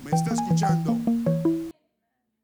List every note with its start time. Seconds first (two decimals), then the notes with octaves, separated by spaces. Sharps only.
0.12 E3 G5
0.31 A#3
0.38 G#5
0.51 E3
0.63 G5
0.69 E3
0.88 A#3
1.07 A#3
1.26 E3 C#5
1.45 E4